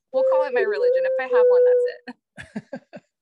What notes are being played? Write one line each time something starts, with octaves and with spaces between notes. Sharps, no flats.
C5
B4
G4
G#4
B4
C5
B4